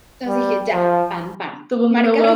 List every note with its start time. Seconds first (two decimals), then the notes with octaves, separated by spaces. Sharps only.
0.27 G3
0.73 F3